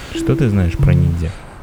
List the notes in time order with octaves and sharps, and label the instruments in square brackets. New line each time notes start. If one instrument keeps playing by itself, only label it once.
[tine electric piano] E4
C#3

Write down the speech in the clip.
Что ты знаешь про ниндзя?